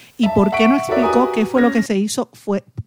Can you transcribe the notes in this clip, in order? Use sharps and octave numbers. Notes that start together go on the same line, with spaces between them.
E5 A5
E5 F#5 C#6 B6 D7
F#4 A4 A#4 C#5 D5 E5
F#4 G4 B4 G#5 A#5 D#6
C#4 F6 G#6 A#6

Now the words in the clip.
y por qué no explicó qué fue lo que se hizo, fue,